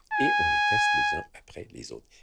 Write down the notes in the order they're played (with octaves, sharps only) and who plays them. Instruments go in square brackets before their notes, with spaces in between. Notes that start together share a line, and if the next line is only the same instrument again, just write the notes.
[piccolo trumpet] G#5